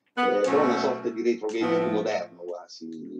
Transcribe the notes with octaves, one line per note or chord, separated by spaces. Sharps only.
B3
B2 F#3 A3 C#4
A2 F3 A3 B3